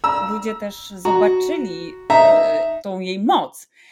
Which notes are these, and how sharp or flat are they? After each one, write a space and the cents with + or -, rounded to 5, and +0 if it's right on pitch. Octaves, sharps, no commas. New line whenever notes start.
A#5 +35 E6 +0
F#4 +0 A#5 +0
D#4 +0 E5 +0 A#5 +0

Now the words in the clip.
ludzie też zobaczyli y, tą jej moc,